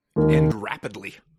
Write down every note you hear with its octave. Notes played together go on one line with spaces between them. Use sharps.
D#2 D#3 A#3